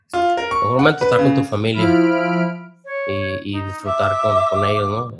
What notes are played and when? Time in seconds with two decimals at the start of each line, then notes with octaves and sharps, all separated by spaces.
0.13 F4
0.37 A#4
0.51 C#6
0.79 F#5
1.01 B4
1.19 C#3
1.73 F3 E4 B5 F6 D7
2.85 C#5
3.52 D#4
3.86 E5 D6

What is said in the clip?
Mejor momento estar con tu familia. Y, disfrutar con, con, ellos, ¿no?